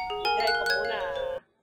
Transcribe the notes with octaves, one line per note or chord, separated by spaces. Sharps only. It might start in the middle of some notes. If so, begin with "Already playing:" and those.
Already playing: F#5 A#5
G#4
A#4 G#5
F5
F#6
A#4
F#6
C#5 G#6
F5
C#5
C5